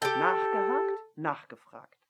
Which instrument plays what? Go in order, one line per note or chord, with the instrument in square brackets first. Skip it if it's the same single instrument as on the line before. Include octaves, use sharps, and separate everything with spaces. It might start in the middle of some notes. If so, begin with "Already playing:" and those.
[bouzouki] G4 G5 [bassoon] A4